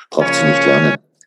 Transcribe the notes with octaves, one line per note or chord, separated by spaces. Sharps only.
C#3 F3 A#3 C#4 C#5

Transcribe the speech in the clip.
Braucht sie nicht lernen.